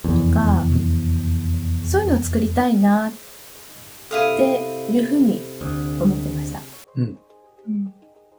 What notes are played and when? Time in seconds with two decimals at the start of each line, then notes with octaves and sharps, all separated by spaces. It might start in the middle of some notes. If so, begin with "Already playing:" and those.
0.04 F1 E2
4.11 C3 E4 A4 F5 D#6 D#7
5.61 D2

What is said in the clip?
とか、うんそういうのを作りたいなっていうふうに思ってました。うんうん